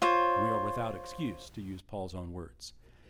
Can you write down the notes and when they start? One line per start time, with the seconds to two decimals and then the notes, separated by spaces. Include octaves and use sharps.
0.02 F4 C5 C#5